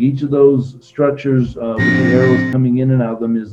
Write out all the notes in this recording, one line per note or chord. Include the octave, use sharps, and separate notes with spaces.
A2 C3 F3 D4 A#6